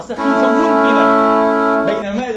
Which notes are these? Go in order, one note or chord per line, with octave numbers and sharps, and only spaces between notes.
A3 C#4 E4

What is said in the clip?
سخيفة منتنة بين مال